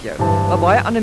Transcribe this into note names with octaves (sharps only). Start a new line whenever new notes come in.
D1 G2 E3 C5 A5